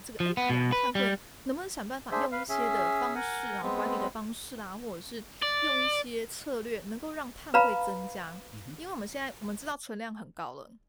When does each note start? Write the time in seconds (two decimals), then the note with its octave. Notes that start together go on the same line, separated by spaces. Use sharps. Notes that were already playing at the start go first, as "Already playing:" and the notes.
0.20 F3
0.37 B3
0.50 B2
0.72 B4
0.95 G3
2.11 D4 G#4 C5 E5
2.32 B4 F5
2.49 C#4 G#4 E5
3.15 A#4 F#5 G#5
3.63 G#3 B3 C4
5.42 D5
7.54 B4 F5 A#5 B5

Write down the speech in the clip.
这个诶，海洋碳汇能不能想办法用一些的方式啊，管理的方式啦，或者是用一些策略，能够让碳汇增加？嗯。因为我们现在我们知道存量很高了。